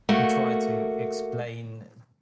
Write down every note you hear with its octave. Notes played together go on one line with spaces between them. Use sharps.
A3 A#3 F#4